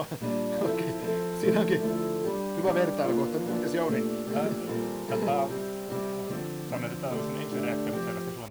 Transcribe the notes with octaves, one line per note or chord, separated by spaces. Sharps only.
A#2 G3 D4
F3 C4 E4 A4
F3 C4 E4 A4
D3 F3 A3 E4 A4
D3 F3 A3 E4 A4
G3 D4 G4
G3 D4 G4
E3 A#3 D4 F4
E3 A#3 D4 F4
A#2 A3 D4 G4
A#2 A3 D4 G4
A#2 G3 C4 F4 A4
A#2 G3 C4 F4 A4
C3 G3 C4 G4
C3 G3 C4 G4
D3 F3 C4
D3 F3 C4
D3 A3 D4 G4
D3 A3 D4 G4
F3 C4 G4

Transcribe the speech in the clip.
okei. Okay. Siinä onkin hyvä vertailukohta. Mitäs Jouni? Tätä sanoit, että tämä oli sun ensireaktio, mutta selvästi sulla on